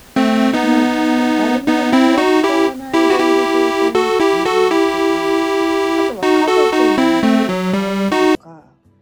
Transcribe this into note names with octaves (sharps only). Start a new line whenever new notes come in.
A3 C4
B3 D#4
B3 D#4
C4 E4
D#4 F#4
E4 G4
E4 G4
F#4
E4 G4
F#4 A4
E4 G4
F#4 A4
E4 G4
D#4 F#4
F#4 A4
D#4 F#4
C4 E4
A3 C4
F#3
G3
D#4 F#4